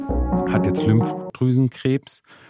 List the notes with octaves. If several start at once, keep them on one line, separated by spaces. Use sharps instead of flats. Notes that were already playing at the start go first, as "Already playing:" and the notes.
Already playing: C#4
B1
F#3
F#3
D#3
F#3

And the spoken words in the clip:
hat jetzt Lymphdrüsenkrebs